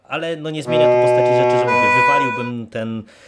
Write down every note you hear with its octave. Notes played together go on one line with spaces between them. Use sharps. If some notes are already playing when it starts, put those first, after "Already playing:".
B2
B4